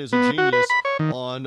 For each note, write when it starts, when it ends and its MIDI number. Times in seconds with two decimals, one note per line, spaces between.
0.13 0.31 59
0.38 0.49 66
0.53 0.64 71
0.70 0.80 83
0.85 0.97 73
0.99 1.11 51